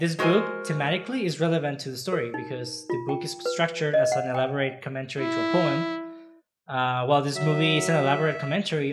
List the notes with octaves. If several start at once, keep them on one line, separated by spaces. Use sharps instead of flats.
G#3 F#4 A#4 C5 G#5
A#4
D#4
F4
G5
B4
D#5
F#5
G5
E4
F#3 E5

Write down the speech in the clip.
this book thematically is relevant to the story because the book is structured as an elaborate commentary to a poem, uh, while this movie is an elaborate commentary